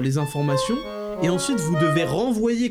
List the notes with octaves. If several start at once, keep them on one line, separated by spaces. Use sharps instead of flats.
A5
C5
C#6
G#3
F#3
C#4
A#4
D#5
F3